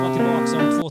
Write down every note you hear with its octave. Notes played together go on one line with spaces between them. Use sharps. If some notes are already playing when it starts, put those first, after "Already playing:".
Already playing: C3
A#3
D4